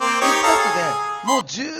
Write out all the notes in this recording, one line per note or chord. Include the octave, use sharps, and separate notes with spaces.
A#3 C4 D6
D#4 G4 C#5
A4 F5 A#5
G#4
B5 C6